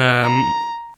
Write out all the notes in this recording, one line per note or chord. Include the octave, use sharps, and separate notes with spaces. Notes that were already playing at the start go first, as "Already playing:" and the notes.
A#5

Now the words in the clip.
ehm,